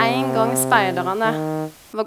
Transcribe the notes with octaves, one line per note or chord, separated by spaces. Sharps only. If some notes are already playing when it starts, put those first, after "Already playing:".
Already playing: C3
D#3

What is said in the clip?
en gang speiderne var